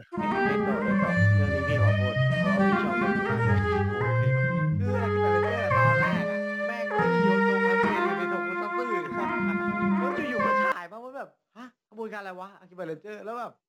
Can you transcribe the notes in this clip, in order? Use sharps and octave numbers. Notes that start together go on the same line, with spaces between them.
F4
G#3 D#4
A#3 G4
G#3 G#4
G#3 G4
G#3 A#4
C5
G3 D5
C5
F3 D5
G#2
G2
F2
A#2
G#2
G2 D#5
C3
F3 D#5
G3 D5
G3 G4
G#3 F4
A#3 F4
G#3 G4
A#3
G#3 G4
A#4
A#2
A#4
G2 G#4
F2 G#4
G2 G4
G#4
A#2 C5
C3
F3
D#3
G2
G#4
A#4
G#4
D#5
D5
A#2 C5
D3
F3 D#5
G#3 D5
G#4
F3 A#4
G3
G#3 D#4
F4
G4
F4
A#3 F4
D#4
A#3 F4
G3
G#3
G#3
G3
D#4
F4
D5
A#3
D5
G#3 C5